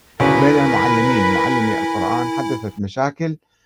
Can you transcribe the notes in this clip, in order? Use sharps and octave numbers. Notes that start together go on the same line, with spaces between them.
D2 C#3 C#4 E4 A#4 B4 G#5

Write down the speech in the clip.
بين المعلمين معلمي القرآن حدثت مشاكل